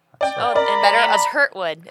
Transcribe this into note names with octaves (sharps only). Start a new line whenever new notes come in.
D5 G5
A#4 D5 A#5 B5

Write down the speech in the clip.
So. Oh, and Better her name a- is Hurtwood.